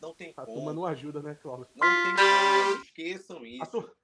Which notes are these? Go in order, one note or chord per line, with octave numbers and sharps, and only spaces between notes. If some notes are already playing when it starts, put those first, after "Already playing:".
F4 C6 F6 B6
G3 G4 B5 A6